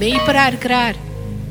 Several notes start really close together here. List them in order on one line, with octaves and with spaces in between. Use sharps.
D#5 C#6 B5